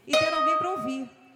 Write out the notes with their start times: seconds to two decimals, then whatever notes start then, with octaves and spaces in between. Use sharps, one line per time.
0.13 D#5